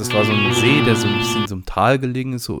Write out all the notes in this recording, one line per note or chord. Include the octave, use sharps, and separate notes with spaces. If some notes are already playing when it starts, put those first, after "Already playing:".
Already playing: B2
D4
A#2
C#4
B2
D4
A#2
A2
A#2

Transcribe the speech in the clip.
Das war so ein See, der so ein bisschen so im Tal gelegen ist, so